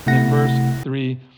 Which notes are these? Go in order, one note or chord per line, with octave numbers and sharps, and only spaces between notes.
C3 A3 E4 F#5 A#6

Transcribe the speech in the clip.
in verse 3,